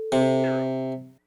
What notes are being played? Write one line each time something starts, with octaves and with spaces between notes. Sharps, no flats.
C3